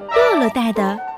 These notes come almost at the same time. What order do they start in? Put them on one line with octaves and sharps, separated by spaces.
A#5 E5 D5 D6 A5